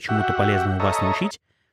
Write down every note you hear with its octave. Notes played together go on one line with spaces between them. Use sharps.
F#4 G4 E5 F#5
A4 C#5 D#5 E5 A#5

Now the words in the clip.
чему-то полезному вас научить,